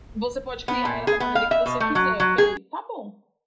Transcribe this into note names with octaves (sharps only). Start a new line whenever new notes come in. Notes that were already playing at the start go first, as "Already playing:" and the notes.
B3
A#2
G#4
B3
F5
E5
B2
A3
F#3
F#3
G#4